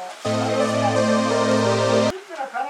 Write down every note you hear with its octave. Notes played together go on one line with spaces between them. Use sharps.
A2 A3 C4 D#5
D5
C5
A#4
G4